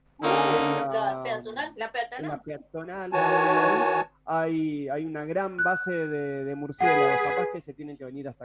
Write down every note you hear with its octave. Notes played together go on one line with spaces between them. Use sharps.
D3 A#3 C#4 D#4
D#3 E3 F#4 C#5 G#5 A5
F#6
G#4 B4 F#5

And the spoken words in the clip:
Uh, en la, la peatonal. la en peatonal. la peatonal de Lanús. Hay, hay una gran base de, de murciélagos, capaz que se tienen que venir hasta